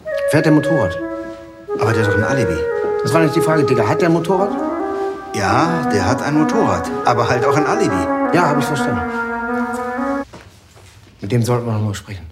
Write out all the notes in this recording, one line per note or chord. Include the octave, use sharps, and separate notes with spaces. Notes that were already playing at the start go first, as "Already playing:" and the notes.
D#5
C#5
C#5
E4
G#4
G#4
A#4
B4
C#5
A#4
A#4
G#4
G4
B3
C#4
D#4
E4
G4
G4
E4
B3
B3
C#4
A#3
B3
C#4
B3
G#4
B4
G#4
A#4
G4
G#4
G4
E4
C#4
C#4
B3
C#4
B3
A#3
B3
A#3
B3
A#3
B3
C#4